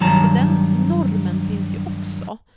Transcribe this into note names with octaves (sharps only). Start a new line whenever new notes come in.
G2 D#3 F#3 A5 A#5